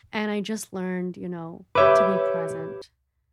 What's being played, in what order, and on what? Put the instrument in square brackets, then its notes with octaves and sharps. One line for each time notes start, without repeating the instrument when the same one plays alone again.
[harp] G4 C#5 D6 [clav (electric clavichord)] B4 E5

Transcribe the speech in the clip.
And I just learned, you know, to be present,